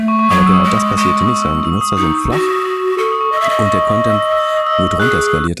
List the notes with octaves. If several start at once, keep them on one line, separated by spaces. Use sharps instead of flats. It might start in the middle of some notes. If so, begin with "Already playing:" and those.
Already playing: A3
C#6
C#6
F#3 D#6
E6
D#6
G#3
D#6
G#3 C#6
D#6
E6
D#6
D#6
D#4 D#6
D#6
F#4 C#6
E6
D#6
A4 C#6
D#6
C#6
D#5
E6
E5 D#6
D#5
C#6
D#6
E6
E6
D#6
E6
G#4 F#6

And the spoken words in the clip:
Aber genau das passierte nicht, sondern die Nutzer sind flach und der Content wird runterskaliert.